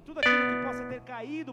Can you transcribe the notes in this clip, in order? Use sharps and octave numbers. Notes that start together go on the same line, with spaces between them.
B3 D5